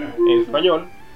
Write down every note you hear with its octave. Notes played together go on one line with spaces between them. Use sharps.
F4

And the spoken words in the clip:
en español,